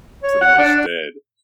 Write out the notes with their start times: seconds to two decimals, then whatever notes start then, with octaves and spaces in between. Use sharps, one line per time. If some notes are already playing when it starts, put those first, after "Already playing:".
0.23 C#5
0.41 F#5
0.59 D4